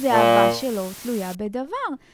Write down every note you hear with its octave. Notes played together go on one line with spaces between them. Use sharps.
A#2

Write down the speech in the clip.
זה אהבה שלא תלויה בדבר.